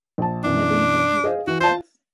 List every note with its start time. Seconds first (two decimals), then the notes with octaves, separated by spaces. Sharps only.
0.18 A#1 A5
0.44 F#2 B2 E3 D4
1.24 G#4 D#5 F5
1.47 E3 F#4
1.61 F4 C5 A5